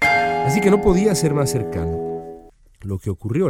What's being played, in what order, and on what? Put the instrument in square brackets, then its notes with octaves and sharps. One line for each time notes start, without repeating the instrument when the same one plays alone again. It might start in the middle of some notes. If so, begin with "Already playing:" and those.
[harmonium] E2 [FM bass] D4 [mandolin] F5 G#5 G6 [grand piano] C7